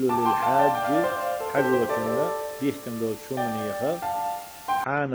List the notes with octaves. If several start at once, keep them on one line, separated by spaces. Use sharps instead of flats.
A5 D6
G5 C6
F5 A5
D5 G5
G5
F5
D5
C5 F5
A4
G4 C5
G4 C5
A4 D5
A4 D5
D5 G5
F5 A5
G5 C6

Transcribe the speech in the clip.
للحاج حجوة ديح كان دول شو من يخا حان